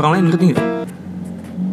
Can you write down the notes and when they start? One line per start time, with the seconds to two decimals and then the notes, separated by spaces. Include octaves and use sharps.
0.13 E3
0.55 A#3 E4